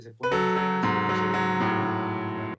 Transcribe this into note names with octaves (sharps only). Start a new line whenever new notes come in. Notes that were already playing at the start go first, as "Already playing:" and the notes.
B4
F#3 A4
F#3
G#2
F#3
F#3
A2